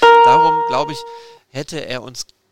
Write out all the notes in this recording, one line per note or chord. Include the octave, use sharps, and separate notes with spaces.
A#4